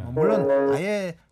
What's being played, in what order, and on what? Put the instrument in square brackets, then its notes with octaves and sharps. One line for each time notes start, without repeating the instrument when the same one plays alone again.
[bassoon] D#3
C#3
C#3